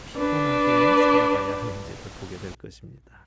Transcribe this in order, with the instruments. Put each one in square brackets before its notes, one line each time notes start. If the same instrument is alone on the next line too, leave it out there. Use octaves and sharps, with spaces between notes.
[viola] D4 B4